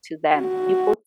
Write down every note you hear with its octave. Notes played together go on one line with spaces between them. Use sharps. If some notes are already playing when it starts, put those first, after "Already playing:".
F#4